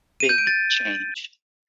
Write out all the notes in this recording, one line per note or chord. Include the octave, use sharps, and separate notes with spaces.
D#7
G6
D7
A6